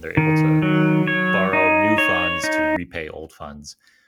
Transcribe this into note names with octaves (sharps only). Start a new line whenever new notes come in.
D#3
F#3
C#5
D#4
C#5
D#4